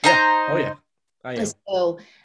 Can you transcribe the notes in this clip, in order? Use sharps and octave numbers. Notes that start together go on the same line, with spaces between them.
D#4 C5 A#5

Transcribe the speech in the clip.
Yeah. Oh yeah I so